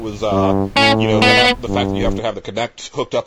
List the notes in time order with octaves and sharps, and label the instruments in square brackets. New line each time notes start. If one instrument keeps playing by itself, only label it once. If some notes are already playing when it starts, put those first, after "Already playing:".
[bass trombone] G2
[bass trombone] A2 [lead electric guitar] C#4
[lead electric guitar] B3
[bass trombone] G2